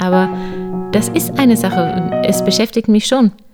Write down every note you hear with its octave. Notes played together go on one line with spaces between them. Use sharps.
F#3 G#5
F#3
F#3
F#3
A#2
F3
A#2
A#2
F#3 F#5
F#3
B2 D#5
F#3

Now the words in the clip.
Aber das ist eine Sache, es beschäftigt mich schon.